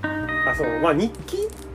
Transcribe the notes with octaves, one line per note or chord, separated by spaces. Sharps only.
D#4
D#5
D#4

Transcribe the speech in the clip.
あそう。まあ日記